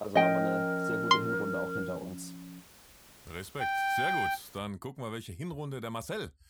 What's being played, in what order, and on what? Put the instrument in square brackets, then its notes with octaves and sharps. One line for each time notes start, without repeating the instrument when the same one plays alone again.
[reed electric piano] F3 C#4 [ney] A#4 [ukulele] D#5 G5
[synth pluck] C6
[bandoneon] G5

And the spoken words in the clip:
Also haben wir eine sehr gute Hinrunde auch hinter uns. Respekt, sehr gut. Dann gucken wir, welche Hinrunde der Marcel